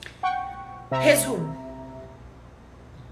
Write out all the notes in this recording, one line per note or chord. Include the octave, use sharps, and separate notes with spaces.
F#5 G5 C#6
C3 E5 A#5